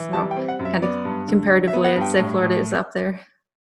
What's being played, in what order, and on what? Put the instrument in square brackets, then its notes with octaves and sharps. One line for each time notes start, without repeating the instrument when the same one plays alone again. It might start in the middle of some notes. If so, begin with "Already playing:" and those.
Already playing: [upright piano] E3
G3 A5
G5
C4
F#5
F#2
E5
B3 D5
G2
D3
F#3
E5
B3
F#5
G2
G5
A2
A2